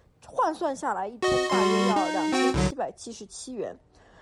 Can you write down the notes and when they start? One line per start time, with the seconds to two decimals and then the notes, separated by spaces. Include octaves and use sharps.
1.22 F#4 D#5
1.50 G3 F#4 C6
1.96 D#4
2.32 C4 F#4 G5
2.54 C2 D3 F#3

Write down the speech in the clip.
换算下来一天大约要两千七百七十七元。